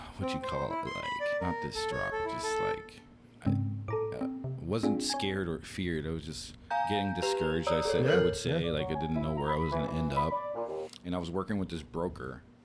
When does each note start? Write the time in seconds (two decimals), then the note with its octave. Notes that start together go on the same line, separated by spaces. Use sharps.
0.22 C4
0.43 C5
0.69 E4
0.87 C6
1.03 B5
1.20 D5
1.41 A#4
1.75 A4
1.92 C#5
2.12 A4
2.25 E4
2.43 A4
3.46 G#2 C#3 C4
3.88 A2 A4 A#5 D6
4.21 C4
4.44 C3
4.83 C4 D4 F4 G#4
5.10 C#5 G#5
6.70 F5 G#5 A#5 G6
7.22 G4 B4 A#5 F7
7.67 C#5 D5 A#5 D#6 E6
7.85 G#4 A4 C#5
8.06 A4 A#4 C#5 F6 G6 F#7
8.63 D5
8.78 F#3
8.96 G#5
9.15 E4
9.38 A#5
9.49 B5
9.72 E3
9.88 E3
10.16 B5
10.32 D5
10.55 A#2
10.67 D#2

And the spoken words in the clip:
what you call it? Like not distraught, just like I uh, wasn't scared or feared. I was just getting discouraged. I said Yeah, I would say yeah. like I didn't know where I was gonna end up, and I was working with this broker.